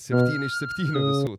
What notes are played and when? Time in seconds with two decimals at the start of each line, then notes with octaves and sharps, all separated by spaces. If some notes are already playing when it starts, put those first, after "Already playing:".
0.12 B2 F6
0.94 C#3 D#6